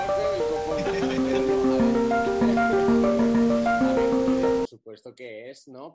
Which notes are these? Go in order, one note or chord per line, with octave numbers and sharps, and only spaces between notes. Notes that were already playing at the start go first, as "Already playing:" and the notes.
Already playing: G5
D5
D5
A#4
G5
D5
G4
C4
C4
G4
G4
C4
A#3
A#4
F5
G4
A#3
F5
G4
A#3
D5
A#3
A#3
D5
F5
C4
A#4
C4
C4
A#4